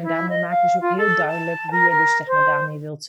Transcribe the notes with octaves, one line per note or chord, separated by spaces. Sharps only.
E4
D#5
F5
F4
A4
A5
A#4
A#4
C5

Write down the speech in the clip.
En daarmee maak je dus ook heel duidelijk wie jij dus zeg maar daarmee wilt